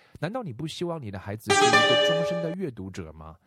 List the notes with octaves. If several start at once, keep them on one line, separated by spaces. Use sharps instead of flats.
G4
G#4
D5